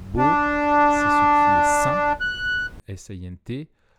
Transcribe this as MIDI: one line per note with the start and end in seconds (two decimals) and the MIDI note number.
0.17 2.13 62
2.21 2.66 90